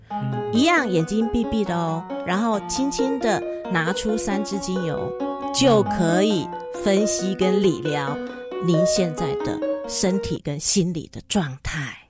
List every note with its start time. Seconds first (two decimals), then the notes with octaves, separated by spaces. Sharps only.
0.10 G#3
0.33 G#4
0.55 D#4
0.77 B3
0.99 B3
1.21 G#4
1.44 C#4
1.66 F#3
1.88 F#3
2.10 C#4
2.32 A#3
2.54 F3
2.76 F3
2.99 A#4
3.21 F4
3.42 D#5
3.65 A#3
3.87 B4
4.09 F4
4.31 C#4
4.53 C#4
4.76 B4
4.97 F#4
5.20 C#4
5.42 C#4
5.64 B3
5.86 G#3
6.08 D#4
6.30 F3
6.52 B4
6.74 F4
6.97 D#5
7.19 B3
7.41 G#4
7.63 F4
7.85 B4
8.07 B3
8.29 B4
8.51 F#4
8.74 D#5
8.96 B3
9.18 G#4
9.40 D#4
9.62 C#5
9.84 A#3
10.06 A#4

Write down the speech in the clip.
嗯，嗯一样眼睛闭闭的哦，然后轻轻的拿出三支精油，就可以分析跟理疗您现在的身体跟心理的状态。